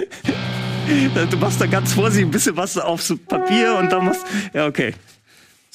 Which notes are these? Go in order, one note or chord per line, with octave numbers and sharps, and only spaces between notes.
B1 G3
F#4